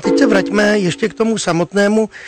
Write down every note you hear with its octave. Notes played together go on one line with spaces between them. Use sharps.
C#4 E4 F4 A4 B4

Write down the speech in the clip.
teď se vraťme ještě k tomu samotnému